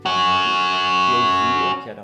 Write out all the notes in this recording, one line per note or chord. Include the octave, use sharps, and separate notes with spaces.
C#4 F#4